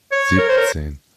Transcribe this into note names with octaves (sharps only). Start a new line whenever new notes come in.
C#5
A#4
C5
A#4